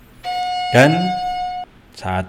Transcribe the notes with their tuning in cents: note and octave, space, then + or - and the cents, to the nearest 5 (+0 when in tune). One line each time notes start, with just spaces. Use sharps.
F#5 -35